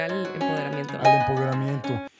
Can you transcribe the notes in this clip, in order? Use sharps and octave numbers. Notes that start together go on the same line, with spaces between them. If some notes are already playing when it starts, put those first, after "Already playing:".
Already playing: C#5
G#2
F#3
C#4
B3
B3
C#3
C#3 D#5 G#5
B3
B3
G#2
G#2
C#4